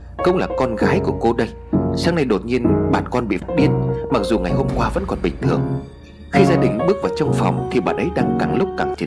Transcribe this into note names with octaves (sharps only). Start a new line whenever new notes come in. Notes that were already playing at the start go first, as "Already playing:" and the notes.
C#5
C5
F#2 C#3 G#3 A#4
F#2 C#3 F3 A#3
F#2 D#3 G#3
C5
C2 C3 F#3 A#4
A#4
A#4
C5
C#2 C3 F#3 A#3 C#5
C#2 C3 F3
C#2 C#3 F#3 F5
C#5
D#5
C#5
A#4
C2 C3 F#3 A#3 G#4
F#4
G#4
D#2 C#3 F#3 A#3 F#4
F#4
F#4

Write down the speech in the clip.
Cũng là con gái của cô đây. Sáng nay đột nhiên bạn con bị điên, Mặc dù ngày hôm qua vẫn còn bình thường. Khi gia đình bước vào trong phòng Thì bà ấy đang càng lúc càng trở